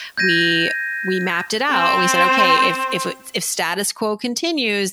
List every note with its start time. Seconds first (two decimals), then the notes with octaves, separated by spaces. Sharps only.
0.18 G6 G#6 A#6 D#7
1.70 C4 C5